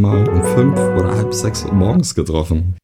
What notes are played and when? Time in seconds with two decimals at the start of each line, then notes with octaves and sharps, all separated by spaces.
0.12 G#2 F#3 B3 F#4 G#4
0.28 A4
0.44 B4
0.73 C#5
0.77 B4
1.41 D#2 D#3 G#3 B3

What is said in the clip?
Mal um fünf oder halb sechs morgens getroffen.